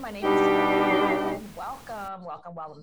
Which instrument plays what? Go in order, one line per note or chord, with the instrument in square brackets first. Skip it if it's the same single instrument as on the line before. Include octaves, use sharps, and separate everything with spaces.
[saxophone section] B2 G3 D4 D#4 G4